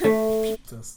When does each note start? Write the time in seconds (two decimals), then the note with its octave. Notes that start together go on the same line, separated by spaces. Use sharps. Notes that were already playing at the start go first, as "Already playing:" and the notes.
0.04 A3